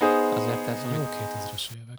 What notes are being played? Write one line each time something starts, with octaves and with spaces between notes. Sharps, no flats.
B3 D#4 G#4 C5